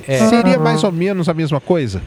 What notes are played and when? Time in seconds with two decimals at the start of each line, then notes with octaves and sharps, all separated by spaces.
0.19 A3
0.31 A#3
0.43 F#3
0.54 D#3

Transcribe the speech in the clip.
É, Seria mais ou menos a mesma coisa?